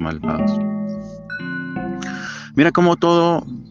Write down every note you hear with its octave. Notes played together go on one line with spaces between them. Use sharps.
A#3
G#3
F#6
G3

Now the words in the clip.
malvados. Mira cómo todo